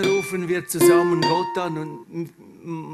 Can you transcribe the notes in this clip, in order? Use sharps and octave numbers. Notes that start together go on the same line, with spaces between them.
D6
F4
A#5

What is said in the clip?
rufen wir zusammen Gott an und